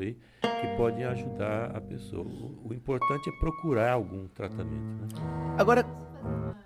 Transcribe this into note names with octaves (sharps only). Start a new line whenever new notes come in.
A#3
G2
G1 G2 B2
C#6
A2
E2 D#3
D#2 A2